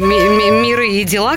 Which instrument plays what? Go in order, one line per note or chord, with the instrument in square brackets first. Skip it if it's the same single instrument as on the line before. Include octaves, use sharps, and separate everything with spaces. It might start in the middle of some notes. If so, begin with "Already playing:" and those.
[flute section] D5 [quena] C#6